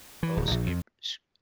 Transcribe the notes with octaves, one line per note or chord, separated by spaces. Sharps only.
E3
D1
A#1
F2